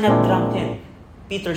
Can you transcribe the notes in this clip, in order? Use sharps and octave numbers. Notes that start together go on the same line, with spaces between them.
A#2 G#3 C4 D4 E4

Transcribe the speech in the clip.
not drunken, Peter